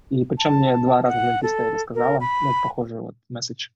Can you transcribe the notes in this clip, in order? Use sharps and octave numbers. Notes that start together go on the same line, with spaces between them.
A5
F#5
A4
A#4
B5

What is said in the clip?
И причем мне два разных дантиста это сказала. Ну, похожий вот месседж.